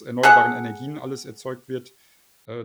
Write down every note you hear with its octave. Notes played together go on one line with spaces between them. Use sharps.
G#4 A4 F#5